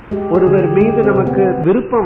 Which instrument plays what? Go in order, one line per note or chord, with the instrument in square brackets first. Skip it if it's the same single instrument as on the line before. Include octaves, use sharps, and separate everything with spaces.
[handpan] G#3 G4
G#4
D3
G4
G#3 G4
C4
C3
B3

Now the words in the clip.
ஒருவர் மீது நமக்கு விருப்பம்